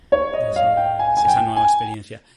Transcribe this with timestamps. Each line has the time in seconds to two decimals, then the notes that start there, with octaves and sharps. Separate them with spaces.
0.12 C#5
0.34 D#5
0.56 F5
0.77 G5
0.99 G#5
1.17 G#5
1.28 G5
1.56 G#5